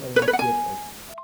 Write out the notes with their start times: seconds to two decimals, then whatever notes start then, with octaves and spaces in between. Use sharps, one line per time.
0.16 B4
0.22 C#5
0.28 B4
0.33 F#5
0.39 G#5